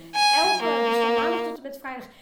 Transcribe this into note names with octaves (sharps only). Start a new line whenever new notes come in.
G#5
A#3